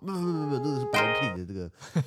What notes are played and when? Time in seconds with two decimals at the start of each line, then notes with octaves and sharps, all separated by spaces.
0.24 G#4
0.94 A#4 C5 D#5 G5